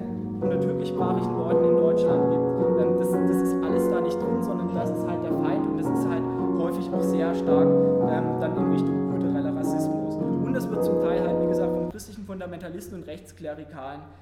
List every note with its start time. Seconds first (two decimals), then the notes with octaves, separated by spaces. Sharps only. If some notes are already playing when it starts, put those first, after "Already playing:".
Already playing: G#2 F#3 A#3
0.41 C#3 F#3 B3 F#4 B4
0.96 B2 F#3 A#3 F4 G#4
1.50 F3 G#3 B3
2.04 B2 A#3 C#4 G#4 B4
2.58 F#2 F3 B3 F#4 A#4
3.13 F#3 C#4 F#4 B4
3.67 F#3 A#3 F4 G#4 B4
4.21 F#2 F3 A#3 F4 A#4
4.76 A#2 F3 A#3 D#4
5.30 D#3 G#3 C#4 F4
5.84 B2 A#3 C#4 F#4 A#4
6.38 F#3 C#4 F4
6.92 F#3 C#4 G#4 B4
7.47 F#2 C#3 G#3 B3 D#4
8.01 B2 F#3 A#3 D#4
8.55 F#2 C#3 F#3 C#4 G#4
9.10 B2 F#3 C#4 F#4
9.64 D#3 G#3 D#4
10.18 F#2 C#3 F3 A#3
10.72 F3 B3 D#4 G#4
11.27 F3 B3 D#4